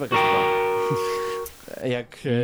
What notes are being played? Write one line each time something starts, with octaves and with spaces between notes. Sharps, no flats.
F#4 A#4 G5